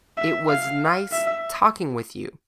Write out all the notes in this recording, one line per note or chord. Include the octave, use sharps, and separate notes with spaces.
E5
F5
E5